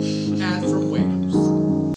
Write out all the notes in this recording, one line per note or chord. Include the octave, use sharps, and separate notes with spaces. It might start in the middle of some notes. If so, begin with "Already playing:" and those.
Already playing: G#2 D#3 G#3 C4
G#2
D#3 G#3 C4
F#2
D#3 G#3 D#4 F#4
F#2